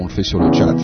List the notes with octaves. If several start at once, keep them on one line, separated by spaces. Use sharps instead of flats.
E2 C#3 E3